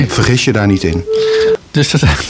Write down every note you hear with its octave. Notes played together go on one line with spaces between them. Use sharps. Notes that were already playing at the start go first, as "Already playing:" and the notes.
F#4
F4
G4
G#4
A4